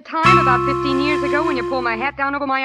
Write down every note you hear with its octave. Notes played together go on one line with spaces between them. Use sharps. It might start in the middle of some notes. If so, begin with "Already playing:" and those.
C2 F4 C#6 E6